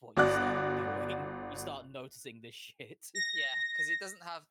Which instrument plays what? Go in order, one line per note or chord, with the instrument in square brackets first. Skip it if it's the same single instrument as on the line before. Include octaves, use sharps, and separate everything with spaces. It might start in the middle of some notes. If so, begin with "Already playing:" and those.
[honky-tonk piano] G1 F#4 D5 F#6
[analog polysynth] A#6